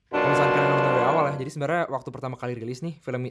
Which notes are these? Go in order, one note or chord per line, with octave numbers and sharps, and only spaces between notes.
F#2 B2 F#3 D4 F4 C6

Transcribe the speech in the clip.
kalau misalkan kalian nonton dari awal ya jadi sebenarnya waktu pertama kali rilis nih film